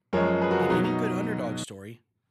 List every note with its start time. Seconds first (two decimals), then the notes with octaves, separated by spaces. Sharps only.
0.13 F#2 F3 G#3 A#4 C#5
0.41 G#4 B4
0.51 F#4 A#4
0.61 F4 G#4
0.70 B2 F#3 D#4 F#4
0.84 D#4